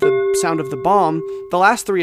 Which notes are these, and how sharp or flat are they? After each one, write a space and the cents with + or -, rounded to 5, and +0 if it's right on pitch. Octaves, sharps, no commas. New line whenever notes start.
G4 +0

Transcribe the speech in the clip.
the sound of the bomb, the last three